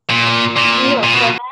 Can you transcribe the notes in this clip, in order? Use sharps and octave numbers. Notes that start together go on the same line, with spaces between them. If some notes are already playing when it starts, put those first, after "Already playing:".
A#2
A#2
A#2
B2